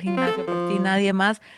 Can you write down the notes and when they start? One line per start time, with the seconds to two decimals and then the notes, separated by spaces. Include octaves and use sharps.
0.07 F4
0.17 C4
0.27 A4
0.37 A4
0.47 F3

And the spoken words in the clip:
gimnasio por ti, nadie más